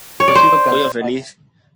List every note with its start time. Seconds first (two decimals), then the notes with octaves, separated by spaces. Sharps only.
0.20 C#5
0.28 D5
0.35 C5